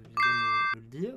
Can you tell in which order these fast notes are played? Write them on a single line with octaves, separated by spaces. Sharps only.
D6 C7 G6